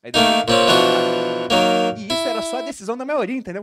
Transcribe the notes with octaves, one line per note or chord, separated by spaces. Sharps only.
D#3 A3 A#3 D#4
A#2 C4 C#4
B2 E3 F3 D4 F#4
D#3 F#3 A#3
E4